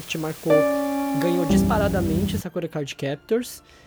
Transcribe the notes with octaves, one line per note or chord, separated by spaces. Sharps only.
C#4 D5
F#1 B1 E2 G2 G3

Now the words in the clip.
que te marcou, ganhou disparadamente Sakura Card Captors.